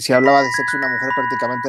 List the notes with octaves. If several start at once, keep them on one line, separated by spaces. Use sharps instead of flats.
B6
B5 A#6
G#6
F#6
A#6
B5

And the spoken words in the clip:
si, hablaba de sexo, una mujer prácticamente